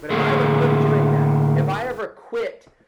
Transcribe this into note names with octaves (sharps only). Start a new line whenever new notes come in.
A2 D3 A#3 G#4 A4